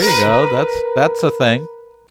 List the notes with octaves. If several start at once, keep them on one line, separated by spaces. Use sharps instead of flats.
A#4 B4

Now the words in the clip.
There you go. That's that's a thing.